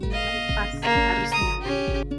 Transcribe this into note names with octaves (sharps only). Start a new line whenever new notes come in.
D#5 F5
A#3
A#5 D#6
C#4 G4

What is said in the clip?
pas harusnya.